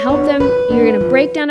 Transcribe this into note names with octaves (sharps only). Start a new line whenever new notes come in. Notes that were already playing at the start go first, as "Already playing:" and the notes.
Already playing: C#5
B3 D4
F3 B4
B3 D4
F3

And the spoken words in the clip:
help them, you're going to break down